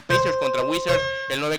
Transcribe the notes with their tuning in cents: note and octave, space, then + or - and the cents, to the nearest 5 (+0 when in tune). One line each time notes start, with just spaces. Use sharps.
C5 +0
C5 +45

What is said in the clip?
Pacers contra Wizards, el 9